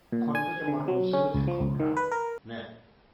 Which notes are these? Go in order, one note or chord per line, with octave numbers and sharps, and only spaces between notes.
A#2
G#5
D3
F#3
C#4
C#2
F3
C#2
D#3
B4
A#4